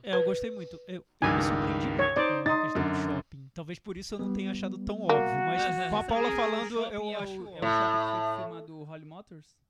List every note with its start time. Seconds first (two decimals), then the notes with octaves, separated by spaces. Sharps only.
0.13 B4
1.22 C#2 G2 D#3 G#5
1.99 C#5
2.16 D#4 C5 D5
2.46 D#4 C6 D#6 A6
2.75 F#2 D3
4.19 G3 B3
5.09 A#3 F#4
6.13 G#4 A#4
7.62 A2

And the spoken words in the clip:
É, eu gostei muito. Eu, eu me surpreendi muito com a questão do shopping. Talvez por isso eu não tenha achado tão óbvio. Mas com a Paula falando, eu é acho. O, é o shopping que foi filmado o Holly Motors?